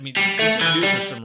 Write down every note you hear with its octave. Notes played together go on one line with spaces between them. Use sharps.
G3
A3
E3
G3